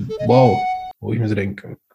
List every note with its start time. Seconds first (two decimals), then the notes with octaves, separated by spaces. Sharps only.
0.09 A4
0.19 D#5
0.28 F#5